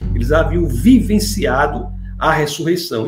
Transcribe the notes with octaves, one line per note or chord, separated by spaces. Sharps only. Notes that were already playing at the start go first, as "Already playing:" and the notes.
G1 F#2